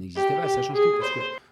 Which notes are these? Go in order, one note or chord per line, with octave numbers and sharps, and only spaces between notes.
G4
G4
G#4
C5